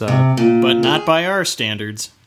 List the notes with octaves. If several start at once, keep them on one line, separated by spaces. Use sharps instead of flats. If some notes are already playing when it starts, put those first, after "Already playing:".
C3
A#2
G#4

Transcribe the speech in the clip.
Uh, But not by our standards.